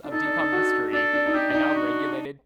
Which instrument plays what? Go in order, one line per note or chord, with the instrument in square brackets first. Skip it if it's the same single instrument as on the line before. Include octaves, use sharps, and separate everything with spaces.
[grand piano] D4
[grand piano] D#4 [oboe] A4
[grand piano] D4
D#4
F#4
[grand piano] D4 [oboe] A4
[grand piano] D4
D#4
[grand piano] D4 [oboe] G4
[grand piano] D4
D#4
[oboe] F#4